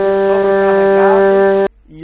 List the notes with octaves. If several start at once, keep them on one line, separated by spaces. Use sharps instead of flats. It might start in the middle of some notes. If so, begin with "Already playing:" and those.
Already playing: G3
G3